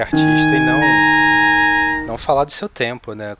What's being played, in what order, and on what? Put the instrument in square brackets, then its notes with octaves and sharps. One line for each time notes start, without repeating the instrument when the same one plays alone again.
[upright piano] D#3 [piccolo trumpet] G#5
[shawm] A#5